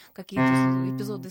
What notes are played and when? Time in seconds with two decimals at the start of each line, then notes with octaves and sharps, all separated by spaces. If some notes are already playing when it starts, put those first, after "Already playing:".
0.37 C3